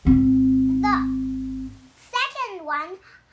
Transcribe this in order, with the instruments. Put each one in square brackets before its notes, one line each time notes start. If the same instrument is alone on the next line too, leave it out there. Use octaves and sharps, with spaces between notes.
[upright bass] G#1 C4